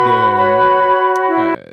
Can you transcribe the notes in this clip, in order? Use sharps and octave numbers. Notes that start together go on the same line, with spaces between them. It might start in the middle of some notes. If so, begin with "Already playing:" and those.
Already playing: F#4 B4 B5
C#5 B5
F#4
E4